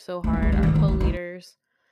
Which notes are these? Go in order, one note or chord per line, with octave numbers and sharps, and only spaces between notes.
G#3
A#3
G#3
G3
E3
D#3
E3
E3